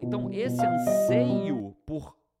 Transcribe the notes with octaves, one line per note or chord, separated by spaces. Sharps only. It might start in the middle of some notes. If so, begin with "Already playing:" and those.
B2
G3
B2
F5
B2
G3 D#5
B2
G3